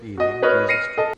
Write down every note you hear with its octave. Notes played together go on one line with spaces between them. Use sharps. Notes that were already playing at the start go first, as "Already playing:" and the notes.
F#4 D#5
B4 C#5 D#5 F6
F6 A#6 C7 C#7 D#7
A4 D#5 A5